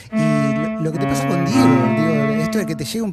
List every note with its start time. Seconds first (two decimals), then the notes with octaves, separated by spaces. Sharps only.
0.12 A3
0.95 C#3
1.52 A#2 C4
1.83 A3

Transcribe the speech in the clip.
Y lo, lo que te pasa con Diego, digo, esto de que te llega un